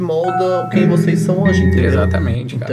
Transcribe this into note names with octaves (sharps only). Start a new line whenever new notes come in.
F#5 E6
D#3 E3 G3 G#3
F2 F#3 G3 A#6